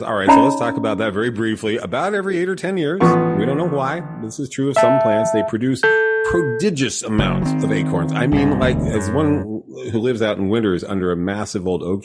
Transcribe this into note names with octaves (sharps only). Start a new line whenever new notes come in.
C#4 D#4 C#5 D#5 A#5 B5
A1 F3 B3 C#6
E5 A5
A4 G6
F#1 F#3
D#3 C4
C2 G#2
E1 D2
F#2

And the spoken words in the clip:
All right. So let's talk about that very briefly. About every eight or 10 years. We don't know why. This is true of some plants. They produce prodigious amounts of acorns. I mean, like as one who lives out in Winters under a massive old oak